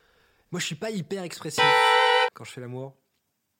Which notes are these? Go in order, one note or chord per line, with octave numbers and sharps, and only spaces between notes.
A4 B4 G5 A#5